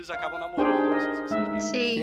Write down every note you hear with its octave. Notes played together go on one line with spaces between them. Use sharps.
F5
D4 D#4 G4 G#4 C5 G5
A#4 D#5
G#3 A3 D#4 E5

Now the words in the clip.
eles acabam namorando. Não sei se vocês lembram. Que Sim.